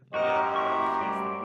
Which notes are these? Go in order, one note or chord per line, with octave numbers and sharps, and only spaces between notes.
F#2 F#4 G4 A#4 C5 D#5 F#5
A#3 E4 A#5 C#6
G3 A3 D5